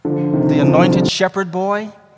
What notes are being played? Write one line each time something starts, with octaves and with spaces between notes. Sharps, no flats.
D3 F3
C3 D#3
D3 F3
D#3 G3